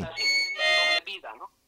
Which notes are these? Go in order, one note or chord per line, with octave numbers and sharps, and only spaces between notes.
C#7
D#5 F5